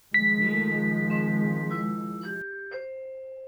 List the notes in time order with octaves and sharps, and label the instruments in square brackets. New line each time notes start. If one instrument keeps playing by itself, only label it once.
[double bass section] D#3 F3 G#3 [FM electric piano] B6